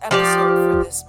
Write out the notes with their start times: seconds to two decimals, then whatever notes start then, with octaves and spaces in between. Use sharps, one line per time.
0.11 F3 G4 D5